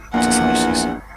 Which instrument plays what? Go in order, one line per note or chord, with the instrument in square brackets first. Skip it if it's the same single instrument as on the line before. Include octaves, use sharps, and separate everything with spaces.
[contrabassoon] A#1 [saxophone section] E2 [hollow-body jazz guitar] A#3 [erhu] F#5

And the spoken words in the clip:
ちゃ寂しいですね。